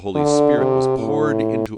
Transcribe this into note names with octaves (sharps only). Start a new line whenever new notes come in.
D3
C3
A2